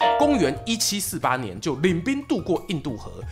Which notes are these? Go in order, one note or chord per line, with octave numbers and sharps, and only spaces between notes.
A#4 D5 E5 F5 A#5